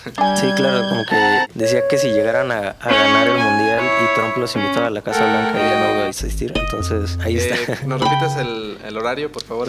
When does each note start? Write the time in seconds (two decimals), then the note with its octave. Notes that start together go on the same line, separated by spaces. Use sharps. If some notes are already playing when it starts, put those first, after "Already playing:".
0.18 G3 D4 G#5 G6 G#6
1.11 F3 C4 F#5 A5 A#5
1.61 C#5
2.89 C#4 C#5
3.37 G#5
3.77 E4 C#5
4.55 C#4
5.11 A3 A4 A#4 F#5 G5
5.54 F#4 D#5 G5
6.20 G#1
6.55 F#1 D#5
6.80 F2
7.82 C#3
8.02 G5 B5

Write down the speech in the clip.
Sí, claro, como que decía que si llegaran a, a ganar el mundial y Trump los invitaba a la Casa Blanca, ella, Ella no iba a asistir. Entonces, ahí Eh, está. ¿Nos repites el, el horario, por favor?